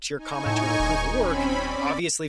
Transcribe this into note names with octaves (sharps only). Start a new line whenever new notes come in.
D#4 G#5 C#6
A2
D#1
C4 C#4 B5
D5